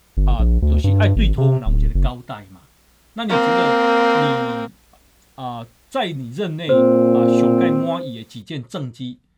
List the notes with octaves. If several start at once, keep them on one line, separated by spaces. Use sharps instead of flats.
G1
A#1
D2
G2
G#1
C3
D1
F#1
A#3 C4
A#2 C4 C5